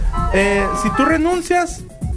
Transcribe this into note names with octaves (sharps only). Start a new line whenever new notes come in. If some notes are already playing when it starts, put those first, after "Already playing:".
F4 A4 B5
G3 A#5
G#3 G4
G#4 A4 A5